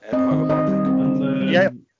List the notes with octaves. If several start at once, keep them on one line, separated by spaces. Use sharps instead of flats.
C4 D#5
D#3
D#3 D#5
G3
C4
D#3
D#3
G3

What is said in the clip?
Jeg prøver bare å trekke opp den. litt. uh, Jeg-